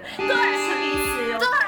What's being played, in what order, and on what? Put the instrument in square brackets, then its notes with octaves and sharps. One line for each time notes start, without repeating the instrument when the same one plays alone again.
[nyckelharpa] D4 [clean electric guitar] G4 [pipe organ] G#4 G#5 A5